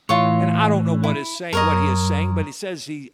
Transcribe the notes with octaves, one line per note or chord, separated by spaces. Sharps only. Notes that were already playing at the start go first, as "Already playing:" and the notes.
A2 E3 F4 C#5
E4
F#2 A#4 C#5 D#5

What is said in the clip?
And I don't know what, is say, what he is saying, but he says he,